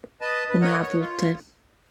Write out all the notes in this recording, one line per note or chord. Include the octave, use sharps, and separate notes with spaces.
B4 D#5 A5
G2 B4
A#4 C#5 D#5 F#5
C#5
F4